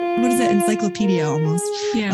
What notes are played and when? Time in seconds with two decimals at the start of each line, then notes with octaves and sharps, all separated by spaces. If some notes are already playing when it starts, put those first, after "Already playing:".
Already playing: F4
1.01 A#4
1.45 G#4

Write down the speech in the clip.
what is it, encyclopedia almost Yeah.